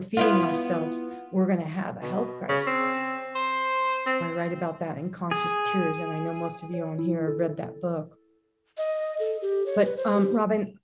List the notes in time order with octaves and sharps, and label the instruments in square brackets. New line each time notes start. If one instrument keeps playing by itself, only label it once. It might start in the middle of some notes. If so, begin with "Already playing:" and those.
[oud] B3 E4 F4
[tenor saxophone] B2
C#3
C4
C5
C4
[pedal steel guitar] G#4
[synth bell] C#5
E4
A4
[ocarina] D#5
A4
G4
C#5
B4
C5
G4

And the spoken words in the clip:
feeding ourselves, we're going to have a health crisis. I write about that in Conscious Cures. And I know most of you on here have read that book. But um, Robin,